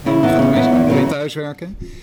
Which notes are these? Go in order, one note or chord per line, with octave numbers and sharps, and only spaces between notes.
C#3 E4
E3 B3 D#4
C#3
E3 B3 D#4
E2
C#3 F#3